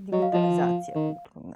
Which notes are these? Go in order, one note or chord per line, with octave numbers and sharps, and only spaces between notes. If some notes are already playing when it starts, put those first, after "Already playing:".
F#3 D#5
F5
F3 D#5
F5
D#3